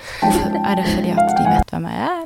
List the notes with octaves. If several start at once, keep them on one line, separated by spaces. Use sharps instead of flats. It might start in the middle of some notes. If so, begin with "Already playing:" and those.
G#2 F3 G#3 C#4 G5 A5
G#2 F3 G#3 C#4
F5
F#5
G5
F3 G#3 F#5 G#5